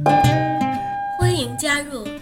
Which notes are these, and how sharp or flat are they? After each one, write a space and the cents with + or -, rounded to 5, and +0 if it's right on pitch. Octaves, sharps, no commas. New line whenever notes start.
G5 +45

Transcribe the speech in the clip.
欢迎加入